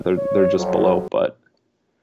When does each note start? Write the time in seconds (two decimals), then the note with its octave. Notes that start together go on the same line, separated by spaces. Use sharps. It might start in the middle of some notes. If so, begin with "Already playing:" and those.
0.18 C#5
0.56 F2 F#3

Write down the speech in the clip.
they're they're just below. But